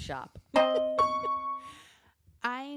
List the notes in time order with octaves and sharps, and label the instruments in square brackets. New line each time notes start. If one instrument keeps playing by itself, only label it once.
[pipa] C4 C5 D#5
[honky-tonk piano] C#6